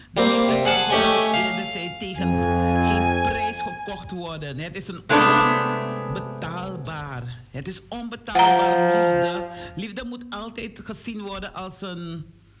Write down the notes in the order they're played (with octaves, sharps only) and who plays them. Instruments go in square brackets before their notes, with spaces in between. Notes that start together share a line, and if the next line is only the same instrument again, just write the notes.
[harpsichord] G3 A#3 C4
C3
G#4 F#5 A5
A3 C#4 G4 D#5 G#5
F5
[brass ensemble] F2 [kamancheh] G#5
[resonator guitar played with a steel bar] C3 G#3 A3 B3 D4
[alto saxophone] F3 [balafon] F#5 A#5